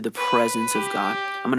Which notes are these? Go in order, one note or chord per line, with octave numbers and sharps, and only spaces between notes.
B4
B4
G4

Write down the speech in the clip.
the presence of God. I'm going